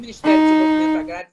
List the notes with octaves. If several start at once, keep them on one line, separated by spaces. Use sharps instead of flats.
D#4